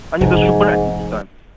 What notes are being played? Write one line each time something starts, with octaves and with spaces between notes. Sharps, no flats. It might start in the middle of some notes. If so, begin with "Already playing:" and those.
F1 G#2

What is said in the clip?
Они даже брать не стали.